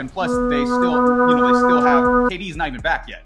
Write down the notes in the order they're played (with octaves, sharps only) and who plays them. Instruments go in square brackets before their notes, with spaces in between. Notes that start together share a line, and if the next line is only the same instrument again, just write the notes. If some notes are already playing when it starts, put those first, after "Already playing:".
[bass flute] B3